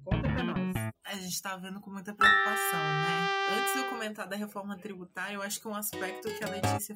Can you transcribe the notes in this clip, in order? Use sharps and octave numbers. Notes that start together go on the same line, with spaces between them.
A#1 D#3
D2 G#2
F3
F#3
A2
G4 E6 A6 A#6
D#4 F#4 B4
G#4 A4
F#2 F#5
G#2 C#4 G4 A5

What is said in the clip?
Conta para nós a gente está vendo com muita preocupação, né? Antes de eu comentar da reforma tributária, eu acho que um aspecto que a Letícia